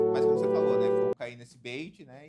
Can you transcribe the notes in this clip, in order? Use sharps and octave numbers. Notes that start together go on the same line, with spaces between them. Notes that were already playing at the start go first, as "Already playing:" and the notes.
Already playing: A2 F#3 A3 F#4 A4
G4 B4